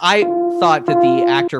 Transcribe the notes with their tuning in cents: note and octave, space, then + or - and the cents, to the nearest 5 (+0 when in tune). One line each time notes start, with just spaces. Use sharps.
F4 -15
F4 -15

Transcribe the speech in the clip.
i thought that the actor